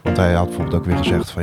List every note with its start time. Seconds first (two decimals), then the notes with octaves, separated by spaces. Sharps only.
0.06 F3 A#3 D4
0.60 D2 C3
0.92 C#3 F#3
1.06 C3 F3 A3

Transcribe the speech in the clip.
Want hij had bijvoorbeeld ook weer gezegd van...